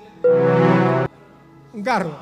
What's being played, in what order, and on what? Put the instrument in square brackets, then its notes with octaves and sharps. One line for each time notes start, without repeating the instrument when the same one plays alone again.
[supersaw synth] C3 E3 F#3 [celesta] B4